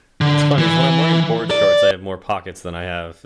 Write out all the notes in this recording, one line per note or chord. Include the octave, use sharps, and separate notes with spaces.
D3
E3
D5